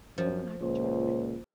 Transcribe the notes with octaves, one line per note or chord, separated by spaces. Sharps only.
F#2 F3
C#2 A#2 C5